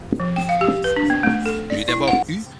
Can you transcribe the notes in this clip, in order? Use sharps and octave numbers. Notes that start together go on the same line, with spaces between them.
F3
G5
F5
G4
B4
D4
B3
A3
A4
D5
E4
F#5